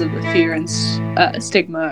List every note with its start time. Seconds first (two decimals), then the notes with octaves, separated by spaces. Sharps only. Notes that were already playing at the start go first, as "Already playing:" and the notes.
Already playing: A2 E3
0.24 E4
0.67 A2 E3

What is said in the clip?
of the fear and uh, stigma